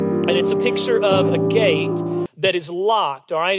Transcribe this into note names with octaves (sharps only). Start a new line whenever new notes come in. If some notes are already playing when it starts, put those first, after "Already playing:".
Already playing: A1 G2 G3 A#3
F4
G4
A1 A2 E3 G3 D4
F4